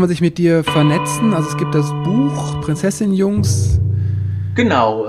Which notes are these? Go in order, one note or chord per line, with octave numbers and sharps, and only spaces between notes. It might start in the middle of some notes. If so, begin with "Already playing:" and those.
D3 B4
G2 B2 D#3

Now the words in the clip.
man sich mit dir vernetzen? Also es gibt das Buch Prinzessin Jungs. Genau,